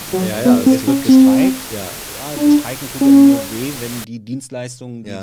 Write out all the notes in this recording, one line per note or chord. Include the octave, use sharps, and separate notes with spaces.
F#3
B3
C4
C#4
C4
D4
C#4